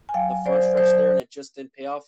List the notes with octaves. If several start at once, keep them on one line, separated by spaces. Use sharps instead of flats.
G#5
F#3 F5 G5
F#3 C5 D5
F#3 C5 D5